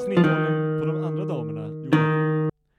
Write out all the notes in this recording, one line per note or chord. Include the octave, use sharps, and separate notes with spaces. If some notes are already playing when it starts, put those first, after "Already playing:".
Already playing: B3
F3
D#3
D#3